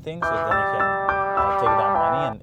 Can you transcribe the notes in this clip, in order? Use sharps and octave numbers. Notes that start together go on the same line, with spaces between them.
E3 D6 G6
G3 E6 A6
E6 A6
D6 G6
B5 E6
A5 D6
E3 G5 B5